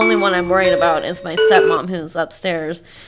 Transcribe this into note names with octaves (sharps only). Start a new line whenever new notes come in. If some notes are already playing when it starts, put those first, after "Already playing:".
F4
C#5
A4
G4